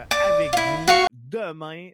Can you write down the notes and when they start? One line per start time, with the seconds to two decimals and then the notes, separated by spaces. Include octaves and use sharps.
0.11 D5 D6
0.53 E4 F4
0.88 F#4 F5 C#6